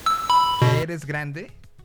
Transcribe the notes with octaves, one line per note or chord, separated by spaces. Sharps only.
E6
B5
B2